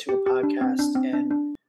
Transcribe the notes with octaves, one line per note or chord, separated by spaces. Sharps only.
G4
G4
D4
C4
D4
C4
D4
D4